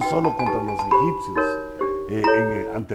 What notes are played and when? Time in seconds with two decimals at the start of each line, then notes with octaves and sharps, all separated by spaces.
0.01 D#4 F#4 B4 G5
0.24 A5
0.39 G#5
0.46 D#4 G4 B4 A5
0.68 G#5
0.79 A5
0.91 D4 G4 C5 B5
1.36 D#4 F#4 A#4 C#5
1.79 D4 G4 C5
2.24 E4 A4 C#5 A#5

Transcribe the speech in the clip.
solo contra los egipcios eh, ante